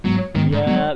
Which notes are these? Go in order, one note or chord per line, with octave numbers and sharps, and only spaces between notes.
G#2 F#3 G#3 B3
G#2 D#3 G#3 B3
G#2
F#3 G#3 B3